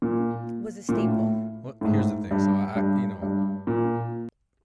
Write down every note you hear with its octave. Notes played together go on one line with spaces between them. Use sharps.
A#2
A#2
A2
A2
G#2
G2
G2
G2
A#2